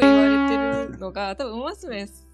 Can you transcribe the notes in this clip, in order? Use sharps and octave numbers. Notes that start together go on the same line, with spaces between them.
C#4